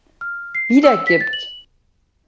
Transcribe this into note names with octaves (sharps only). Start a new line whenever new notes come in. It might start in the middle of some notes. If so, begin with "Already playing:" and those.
F6
C7
E6
B6
A6
F#7